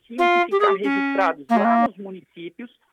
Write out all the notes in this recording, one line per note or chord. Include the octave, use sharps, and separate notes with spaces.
F4
G4
G#4
G4
C#4
A#3
G#3
A#3